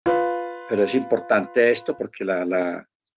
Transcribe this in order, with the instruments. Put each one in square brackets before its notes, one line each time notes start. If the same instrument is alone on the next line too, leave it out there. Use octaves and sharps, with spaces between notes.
[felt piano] F4 B4